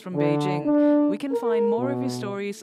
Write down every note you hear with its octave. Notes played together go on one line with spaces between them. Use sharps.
D3
D4
A#4
B2